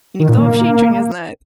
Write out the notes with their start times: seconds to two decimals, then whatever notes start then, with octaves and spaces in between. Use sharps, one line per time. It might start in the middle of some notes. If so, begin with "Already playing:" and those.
0.20 D#3
0.29 A#2
0.38 A#3